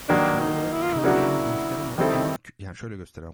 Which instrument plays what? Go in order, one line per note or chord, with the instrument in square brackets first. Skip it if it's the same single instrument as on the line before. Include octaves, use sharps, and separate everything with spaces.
[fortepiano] G2 D#3 F#3 A#3 [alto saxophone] D4
[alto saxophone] D#4
E4
F4
E4
D#4
[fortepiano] C#3 F#3 A#3 D4 F#4 [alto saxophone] E4
[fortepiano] D#3 G3 C4 E4 A4 [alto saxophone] D#4